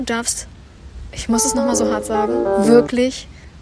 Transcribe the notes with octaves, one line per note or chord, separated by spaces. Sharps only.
A4
C#4
G#2
G#4
A#2
G3
D3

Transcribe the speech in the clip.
darfst, ich muss es nochmal so hart sagen, wirklich